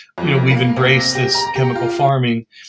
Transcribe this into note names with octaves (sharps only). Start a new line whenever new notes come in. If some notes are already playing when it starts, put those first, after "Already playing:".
F2
A#3
C3
A#6
G4
A#5
G4
F4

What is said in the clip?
you know we've embraced this chemical farming